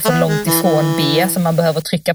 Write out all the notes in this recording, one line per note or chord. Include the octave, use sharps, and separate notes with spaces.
A3
B3
G#3
E3
E3